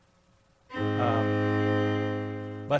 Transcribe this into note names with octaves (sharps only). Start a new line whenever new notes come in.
G#2 C4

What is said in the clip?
Um, but